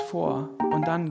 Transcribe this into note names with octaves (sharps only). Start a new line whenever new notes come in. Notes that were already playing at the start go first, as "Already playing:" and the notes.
Already playing: G#4 F5 G#5
C#4 G4
A#3 D#4 G4 G5 A#5
G5 A#5
F5 G#5